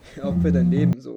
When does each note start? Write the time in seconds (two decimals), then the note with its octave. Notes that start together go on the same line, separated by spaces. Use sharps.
0.24 G3
0.30 E2 F3
0.76 B2 F3